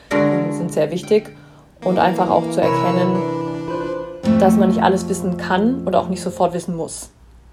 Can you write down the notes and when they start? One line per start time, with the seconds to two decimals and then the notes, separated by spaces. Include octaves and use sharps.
0.11 D3 G#3 D4 F#4 A#4 D5
1.03 G5
1.82 E3 A#3
2.63 C3 A#4 B4 C#5 B5 E6
3.15 D4
3.68 F4 B4 C5
4.23 F2 B2 F3 A3 E5